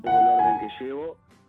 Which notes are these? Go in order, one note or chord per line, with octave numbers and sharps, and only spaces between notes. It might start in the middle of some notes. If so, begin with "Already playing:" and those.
F#5
G#5